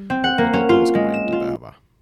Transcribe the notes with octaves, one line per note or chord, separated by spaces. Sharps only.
C4
F#5
A#3
C#4
F4
G#3
E7
F4